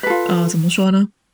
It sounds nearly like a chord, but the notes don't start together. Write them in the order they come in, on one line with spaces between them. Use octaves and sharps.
B4 A4 F4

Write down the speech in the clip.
呃怎么说呢？